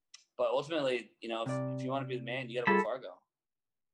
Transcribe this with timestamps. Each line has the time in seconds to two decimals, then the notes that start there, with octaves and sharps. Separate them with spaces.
1.46 C3 D5
2.67 G3 F4 G#4 A4 A5 B5